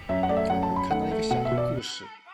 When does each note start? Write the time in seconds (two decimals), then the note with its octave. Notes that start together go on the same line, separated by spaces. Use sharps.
0.09 F#2 E5
0.23 F#5
0.29 A3 D5
0.37 E5
0.50 F#2 F#5
0.63 A5
0.69 F#2
0.76 B5
0.90 A3 F#5
1.11 A3
1.31 B2 F#5
1.45 E5
1.52 B2
1.58 D5